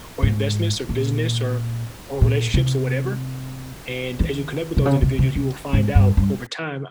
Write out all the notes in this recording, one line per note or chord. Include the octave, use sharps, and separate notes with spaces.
G#2
A#2
A#2
C3
D#3
C3
C#3
C3
C3
C3
G#2
G2
G2